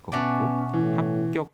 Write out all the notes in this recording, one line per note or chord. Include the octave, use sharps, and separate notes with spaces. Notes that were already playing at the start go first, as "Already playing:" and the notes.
B2 B3 C#4 F#4 D5 E5 A5
A2 E3